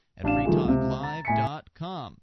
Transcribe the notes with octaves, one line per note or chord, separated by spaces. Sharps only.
A1 D4 F5 E7
D#3 F3 G3 A3 F4 G#4
C#2 C3
A#5 A6
A2 G#5 B6 C#7